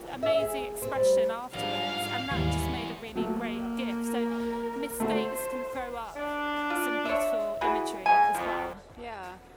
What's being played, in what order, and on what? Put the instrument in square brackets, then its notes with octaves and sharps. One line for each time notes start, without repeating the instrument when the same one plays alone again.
[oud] E5
G#4
C4
G3
[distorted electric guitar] C#2 G#2 [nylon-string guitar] F3 G3 D4 [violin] F5
[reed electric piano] D#2 [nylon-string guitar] G#2 E3 G3 [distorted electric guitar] B3 G#5
[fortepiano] F#3 A3 [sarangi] A#3
[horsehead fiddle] A#4
[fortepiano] A3 F#4 A4 [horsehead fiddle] C5
[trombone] D4
[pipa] F4
C#5 E5
E3 F#4 G#4
[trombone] G#2 [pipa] G#5
[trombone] F2 [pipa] F3